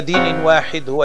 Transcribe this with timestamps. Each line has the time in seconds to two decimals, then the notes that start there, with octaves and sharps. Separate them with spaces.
0.14 F2 C3 C4 F4 C#5 F#5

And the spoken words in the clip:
دين واحد هو